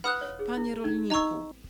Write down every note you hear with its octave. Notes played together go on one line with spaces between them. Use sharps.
B4 F#5 B5 D#6 F#6
C#5
G#4
E4
D#4
D#4 D#5 A#5 C#6 E6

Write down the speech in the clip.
Panie rolniku,